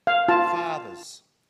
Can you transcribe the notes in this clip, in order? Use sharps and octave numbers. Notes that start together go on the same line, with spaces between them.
F5
F4 A5